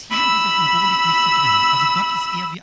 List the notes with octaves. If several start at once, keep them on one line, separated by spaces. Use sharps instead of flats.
B5 E6